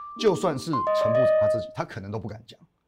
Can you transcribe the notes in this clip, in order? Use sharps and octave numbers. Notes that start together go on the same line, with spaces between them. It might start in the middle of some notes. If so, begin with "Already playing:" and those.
Already playing: D6
A#3 D#4 G4
C6
D#5
D5
D#5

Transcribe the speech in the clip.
就算是陈部长他自己，他可能都不敢讲，